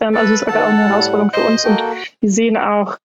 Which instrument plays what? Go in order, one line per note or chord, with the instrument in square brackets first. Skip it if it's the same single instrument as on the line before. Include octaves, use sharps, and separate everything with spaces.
[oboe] A4 [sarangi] B4
[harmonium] D#3 [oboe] A4 [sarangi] F#5 [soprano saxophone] A5
[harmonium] A2 G3
[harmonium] B2 [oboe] C5 [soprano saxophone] D#5
[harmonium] A#3 A4 [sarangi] F#4 [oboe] G5